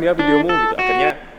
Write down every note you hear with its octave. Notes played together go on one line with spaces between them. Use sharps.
D4
A4
F#4